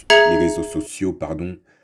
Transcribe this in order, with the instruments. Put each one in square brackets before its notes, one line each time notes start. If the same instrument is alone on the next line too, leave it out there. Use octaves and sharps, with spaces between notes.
[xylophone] G#4 E5 A#5 G#6 C#7 F7